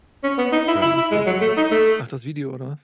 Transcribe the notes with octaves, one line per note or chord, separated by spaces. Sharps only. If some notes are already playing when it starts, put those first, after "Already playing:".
C#4
B3
D#4
E4
E4
E4
G#3
F#3
A3
D#4
A3